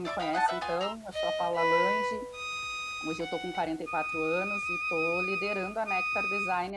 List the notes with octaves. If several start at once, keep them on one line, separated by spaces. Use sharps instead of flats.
D5 E5 C6 D6
B3 F5 G5 B5
D#5 F#5 G#5 A5
B4 E5 F#5
B3 F4 G#5
A#5 C6 E6
D#5
B4
D#6
F#5
D#6
D#6